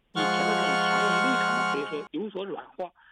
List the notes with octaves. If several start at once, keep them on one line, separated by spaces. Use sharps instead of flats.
F3 G#3 F4 F#5 C#6 F6